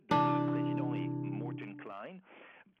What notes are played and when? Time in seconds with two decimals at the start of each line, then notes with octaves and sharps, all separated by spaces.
0.11 C3 E3 D4